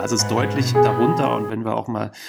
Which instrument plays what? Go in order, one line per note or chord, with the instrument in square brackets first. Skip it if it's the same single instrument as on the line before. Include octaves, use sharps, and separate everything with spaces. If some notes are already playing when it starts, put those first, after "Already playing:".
Already playing: [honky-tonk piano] B4
[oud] G#2
G#2
B2
[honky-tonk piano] G#4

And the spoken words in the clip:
Also ist deutlich darunter. Und wenn wir auch mal